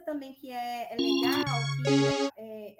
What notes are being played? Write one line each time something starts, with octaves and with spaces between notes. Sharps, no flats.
C#4 F4
C#3 C#6
C#4 G#4 C#5